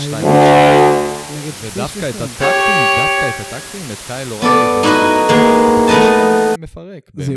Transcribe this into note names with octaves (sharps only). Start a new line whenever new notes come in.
D2
G4 C#5
B3 A4 D5
D#4 E4 F#4 B4 D#5
G#3 A#3 B3
A3 B3 B4 D#5 A5